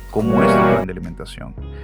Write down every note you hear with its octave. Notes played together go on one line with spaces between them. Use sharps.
B2 E3 G3 A#3 C#4 F#4